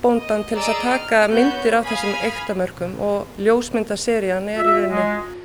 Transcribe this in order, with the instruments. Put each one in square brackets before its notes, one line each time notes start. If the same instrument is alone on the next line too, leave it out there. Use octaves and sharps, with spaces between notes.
[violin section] D#5
G#4 D5 D#5 A#5 E6 D7
F6
B3 F#4 C#5 G6
F5 G#5 B5 D#6 F6 G#6
[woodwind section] E5
G#3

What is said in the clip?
bóndan til þess að taka myndir af þessum ektamörkum og ljósmyndaserían er í rauninni